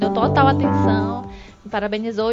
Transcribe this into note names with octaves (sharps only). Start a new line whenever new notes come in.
G3
G1
G2
G2
G3